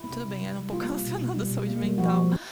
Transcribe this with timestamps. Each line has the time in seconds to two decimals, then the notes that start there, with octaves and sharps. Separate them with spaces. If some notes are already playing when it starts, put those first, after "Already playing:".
Already playing: E4
0.09 C3
0.25 C3
0.41 G3
0.56 G3
0.72 A#3 F4
0.88 G3
1.04 B2
1.19 B2
1.35 G3
1.51 B2
1.67 A#3
1.82 G3
1.98 F3 F#4
2.14 F3